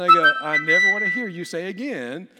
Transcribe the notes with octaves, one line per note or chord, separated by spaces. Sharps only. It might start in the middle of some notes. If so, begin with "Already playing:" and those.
E6
G6
B6
B6